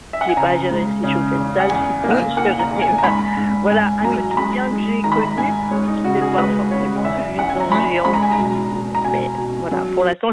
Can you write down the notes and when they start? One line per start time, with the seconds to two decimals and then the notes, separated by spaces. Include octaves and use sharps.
0.13 E5
0.21 F#5
0.29 G#5
0.37 C#3 A#5
0.71 G#3
1.03 C#3
1.37 E2
1.60 F#5
1.70 E2 G#5
2.04 A#3
2.37 A#3 F#5
2.59 A#5
2.71 E2
2.82 G#5
2.98 A#5
3.04 G#2 B5
3.37 G#2
3.71 G#2 G#5
4.04 F#3 A#5
4.31 A#5
4.37 G#3 B5
4.71 G#3
5.04 D#3 A#5
5.12 B5
5.20 A#5
5.37 G#2 G#5
5.71 G#3 C#5
5.88 D#4
6.04 C#3 F#4
6.21 G#4
6.38 G#3 B4
6.71 C#3 C#5
7.05 E2 E5
7.37 E2 F#5
7.50 G#5
7.60 A#5
7.71 E2 B5
8.05 G#3 B5
8.14 A#5
8.23 G#5
8.31 A#5
8.38 B2
8.72 B2
8.95 A#5
9.05 B2 G#5
9.38 B2
9.71 F#3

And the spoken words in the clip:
j'ai pas à gérer ces chaussettes sales, j'ai pas à gérer voilà un quotidien que j'ai connu qui n'est pas forcément celui dont j'ai envie. Mais voilà, pour l'instant